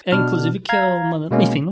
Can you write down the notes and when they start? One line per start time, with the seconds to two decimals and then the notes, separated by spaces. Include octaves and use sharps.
0.12 B2 D4 F6
0.69 F5 A#5 G#6
1.31 B2 G#3 A#3 C#4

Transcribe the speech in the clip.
é inclusive que é uma. Enfim, não